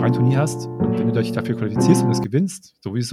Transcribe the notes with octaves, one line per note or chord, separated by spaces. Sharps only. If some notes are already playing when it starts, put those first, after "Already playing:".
Already playing: B2 F#3 A3 D4 F4
A#2 F#3 A3
B2 G3 C4 F4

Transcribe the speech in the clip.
ein Turnier hast und wenn du dich dafür qualifizierst und es gewinnst, so wie es